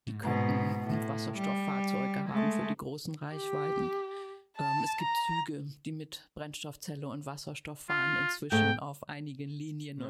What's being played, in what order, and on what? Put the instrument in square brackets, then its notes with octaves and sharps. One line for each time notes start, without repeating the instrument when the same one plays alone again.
[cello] G#2 B2
A2
G3
G#3 A3
[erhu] G4
A5
A#5
[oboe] F4
[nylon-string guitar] G#2 A3 [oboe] G5